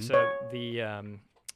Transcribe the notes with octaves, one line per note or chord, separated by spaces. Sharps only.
C#5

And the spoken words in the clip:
so the um,